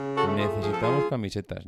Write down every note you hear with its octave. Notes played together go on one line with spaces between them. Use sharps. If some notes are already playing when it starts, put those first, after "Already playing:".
Already playing: C#3
F#4 A4
A3
F4 G#4
F3 G#4
A4
F4 G#4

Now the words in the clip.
necesitamos camisetas.